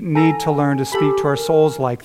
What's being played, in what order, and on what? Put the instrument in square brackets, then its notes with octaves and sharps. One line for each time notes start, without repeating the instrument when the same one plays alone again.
[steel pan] A4 A#5 [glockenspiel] G#5
[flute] G4 [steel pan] A4 B5
[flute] A#4